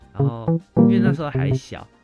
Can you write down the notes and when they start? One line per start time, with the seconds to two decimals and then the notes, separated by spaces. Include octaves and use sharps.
0.20 C#3
0.48 E3
0.77 A#2 E3 G3 A#3
1.06 C#3
1.35 C3
1.43 C#3
1.51 C3